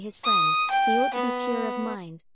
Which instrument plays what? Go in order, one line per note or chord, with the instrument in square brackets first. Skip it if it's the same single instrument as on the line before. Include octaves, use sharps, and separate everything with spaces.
[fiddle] D#6
G5
B3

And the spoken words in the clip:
his friend, he ought to be pure of mind,